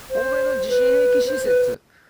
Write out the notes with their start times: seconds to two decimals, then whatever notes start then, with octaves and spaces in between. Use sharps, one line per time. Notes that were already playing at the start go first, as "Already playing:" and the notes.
0.11 C5
0.69 B4
1.26 C5
1.46 B4